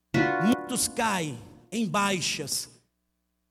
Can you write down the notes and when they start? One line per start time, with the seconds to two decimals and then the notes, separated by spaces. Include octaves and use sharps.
0.14 D4 F4 F#4 B4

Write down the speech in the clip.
muitos caem em baixas.